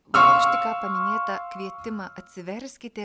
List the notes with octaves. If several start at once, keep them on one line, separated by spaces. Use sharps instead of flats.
F5 C6 C#6 E6 F6